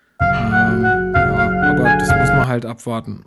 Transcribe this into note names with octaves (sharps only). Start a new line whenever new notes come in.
F#1 F5
F#5
F#3
F#5
F#1 F5
F5
D3 F#5
G#5
F#1 F5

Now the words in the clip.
Ähm, ja, aber das muss man halt abwarten.